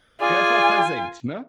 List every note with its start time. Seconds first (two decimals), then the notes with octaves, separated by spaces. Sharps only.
0.21 F4 G#4 D5 G#5